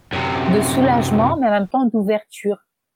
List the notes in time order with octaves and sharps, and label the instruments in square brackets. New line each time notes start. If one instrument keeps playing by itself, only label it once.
[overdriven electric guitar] F#2 C3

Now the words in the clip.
de soulagement mais en même temps d'ouverture